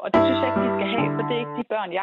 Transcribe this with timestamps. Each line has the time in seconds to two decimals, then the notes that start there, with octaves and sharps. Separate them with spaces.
0.14 G2 E4
0.56 G3
0.98 D3